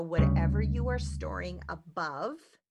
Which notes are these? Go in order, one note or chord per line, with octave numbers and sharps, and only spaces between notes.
D2 C#3 G3